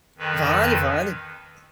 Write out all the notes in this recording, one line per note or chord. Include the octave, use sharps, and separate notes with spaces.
F2 D#3 B4
B4